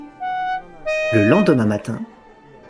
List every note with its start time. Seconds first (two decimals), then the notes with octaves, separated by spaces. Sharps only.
0.20 F#5
0.85 D#5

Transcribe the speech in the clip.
Le lendemain matin,